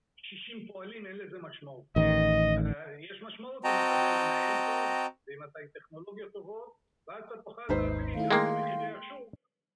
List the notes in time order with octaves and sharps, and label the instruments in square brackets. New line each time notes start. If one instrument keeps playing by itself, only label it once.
[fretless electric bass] A1 D#3 [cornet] D#5
[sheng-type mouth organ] C4 F#4 D#5 G5 A5 A#5
[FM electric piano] G#1 D#2 G#2 [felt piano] D#4 B4 C5
[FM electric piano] D#3 A3 E4 [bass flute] F5
[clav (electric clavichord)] G#3 A#3 [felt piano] G5 C6